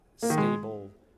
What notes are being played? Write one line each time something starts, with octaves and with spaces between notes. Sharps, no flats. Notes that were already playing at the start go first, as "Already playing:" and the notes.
A#3
D#3
G#3